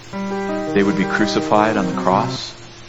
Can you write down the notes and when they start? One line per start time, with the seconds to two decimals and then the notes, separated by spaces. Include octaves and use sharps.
0.13 G3
0.31 G4
0.49 D#4
0.67 D#3
0.85 G3
1.03 G4
1.20 D#4
1.39 D#3
1.57 D#3
1.75 C4
1.93 F#3
2.11 C3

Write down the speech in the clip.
they would be crucified on the cross,